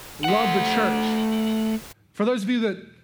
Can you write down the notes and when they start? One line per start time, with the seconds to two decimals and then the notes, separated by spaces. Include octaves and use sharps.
0.24 A3 F#5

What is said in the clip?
loved the church. For those of you that